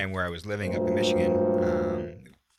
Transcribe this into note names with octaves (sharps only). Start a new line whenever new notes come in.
G2 A#2 F#3 A3 C5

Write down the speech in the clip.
And where I was living up in Michigan, um,